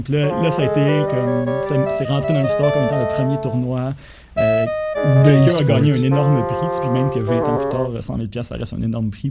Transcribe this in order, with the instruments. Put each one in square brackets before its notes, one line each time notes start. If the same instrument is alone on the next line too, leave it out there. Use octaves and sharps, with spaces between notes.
[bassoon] F#3
[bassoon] F3 [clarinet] G#4
[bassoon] G#3 [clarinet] A4
[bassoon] G3 [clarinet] B4
[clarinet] D#5
C#5
[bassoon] G3 [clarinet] C#5
[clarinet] D5
E5
D#5
[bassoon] G3 [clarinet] E5
[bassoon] F#3
[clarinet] D#5
[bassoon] G#3
[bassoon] A3 [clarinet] D5
[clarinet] D#5
E5
D#5
[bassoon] G#3 [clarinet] D5
[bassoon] G#3
[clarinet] D#5
[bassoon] F#3
[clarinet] B4
A4
[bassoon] F3 [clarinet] A4
[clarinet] G4
[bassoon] E3
D3
C#3
C3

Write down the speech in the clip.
Puis là, là, ça a été comme. ça- C'est rentré dans l'histoire comme étant le premier tournoi euh, où quelqu'un a e-sport. gagné un énorme prix. Puis même que 20 ans plus tard, 100 000 piastres, ça reste un énorme prix